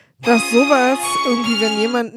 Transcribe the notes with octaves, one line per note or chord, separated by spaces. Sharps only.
C#4 F4 G#4 D#6
C#4 G#4 C#6
F6